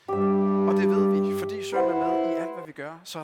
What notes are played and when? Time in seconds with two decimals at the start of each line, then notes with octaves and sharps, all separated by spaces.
0.08 G2 G4 E5
1.72 E4 B4 C5 F#5